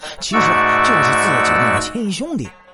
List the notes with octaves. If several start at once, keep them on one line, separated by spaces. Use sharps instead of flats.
G#2 A3 F#4 D5 C#6 E6